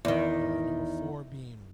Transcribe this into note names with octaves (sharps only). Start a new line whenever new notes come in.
E2 D#3